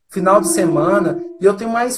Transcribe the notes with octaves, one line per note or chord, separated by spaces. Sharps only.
E4 F4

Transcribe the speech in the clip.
final de semana, e eu tenho mais